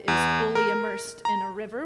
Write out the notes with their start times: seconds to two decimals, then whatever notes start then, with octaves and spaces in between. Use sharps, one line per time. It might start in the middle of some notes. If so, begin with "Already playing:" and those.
0.08 E2
0.55 A#4
1.25 A#5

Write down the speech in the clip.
is fully immersed in a river